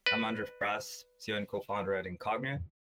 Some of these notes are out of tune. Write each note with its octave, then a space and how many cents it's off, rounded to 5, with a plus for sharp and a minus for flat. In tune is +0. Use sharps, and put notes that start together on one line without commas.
B4 +0 D5 +40